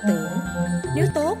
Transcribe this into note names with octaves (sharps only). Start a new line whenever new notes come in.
G#3
F3
F#3
F3
C3
C#3